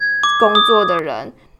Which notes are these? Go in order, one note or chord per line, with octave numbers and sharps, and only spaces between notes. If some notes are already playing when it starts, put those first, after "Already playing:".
Already playing: G#6
D6
D#6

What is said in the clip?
工作的人，